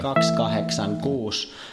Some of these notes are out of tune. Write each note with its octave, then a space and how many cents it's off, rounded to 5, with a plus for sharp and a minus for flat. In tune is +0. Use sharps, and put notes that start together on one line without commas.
E3 +10 A3 +30 E5 +0